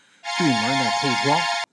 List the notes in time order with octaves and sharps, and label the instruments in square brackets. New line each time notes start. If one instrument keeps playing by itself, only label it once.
[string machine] F5 G#5 A#5 C6 A6 C#7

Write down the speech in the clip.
对门那透窗